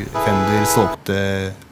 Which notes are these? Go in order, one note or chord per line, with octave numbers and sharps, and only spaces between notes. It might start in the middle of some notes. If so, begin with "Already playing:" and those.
E4 G#4 A4 B4